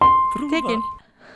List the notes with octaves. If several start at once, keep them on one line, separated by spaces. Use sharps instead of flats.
C6